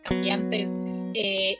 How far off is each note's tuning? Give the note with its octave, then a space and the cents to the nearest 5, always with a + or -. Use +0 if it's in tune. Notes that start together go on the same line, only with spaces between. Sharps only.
F#3 +0 B3 +0